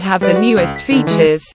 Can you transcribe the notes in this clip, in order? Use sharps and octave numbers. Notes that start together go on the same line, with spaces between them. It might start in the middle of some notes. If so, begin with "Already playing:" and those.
G3 B4 D5
F#4
C#2
B6
D3 D#3
E3 G#3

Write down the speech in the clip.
have the newest features,